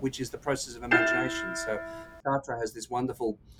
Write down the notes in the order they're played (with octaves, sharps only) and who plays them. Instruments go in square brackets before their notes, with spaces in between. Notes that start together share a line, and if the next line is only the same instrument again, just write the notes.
[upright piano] E4 F6 G6 A6 C7 E7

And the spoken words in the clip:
Which is the process of imagination. So Sartre has this wonderful